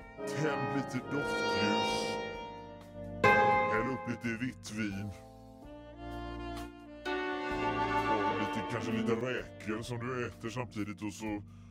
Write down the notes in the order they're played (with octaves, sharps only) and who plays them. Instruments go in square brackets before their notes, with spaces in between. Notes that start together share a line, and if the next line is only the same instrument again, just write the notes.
[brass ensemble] C#3 G3 D#4 G#4 D#5
A1 G#2 D#3 A#4
[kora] G#4 C5
[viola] D4 C#5 [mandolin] F#4
[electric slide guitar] G4
A#4 D#5 A5
A3 B3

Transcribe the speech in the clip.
tänd lite doftljus, häll upp lite vitt vin och lite, kanske lite räkor som du äter samtidigt och så